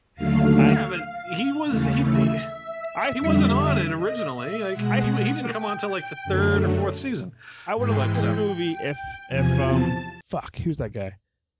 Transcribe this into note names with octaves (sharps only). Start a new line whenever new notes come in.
D#2 D3 F#3 A3 F5
D#2 C#3 E3 A3 F5
E5
E5
F2 D3 G3
D#5
E5
B2 G#3 F#5
G5
G5
F#2 D3 F#3 A3
G#2 E3 G#3 G5
E2 C3 F3 G#5
A5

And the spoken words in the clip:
I- yeah, but he was he I he wasn't on it originally. Like I he, he didn't come on until like the third or fourth season. I would have liked this uh, movie if if um fuck who's that guy?